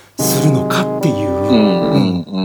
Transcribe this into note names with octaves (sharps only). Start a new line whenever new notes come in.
C3 D#3 F#3 G#3
G3
E3 A3 C#4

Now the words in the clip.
するのかっていう、うんうん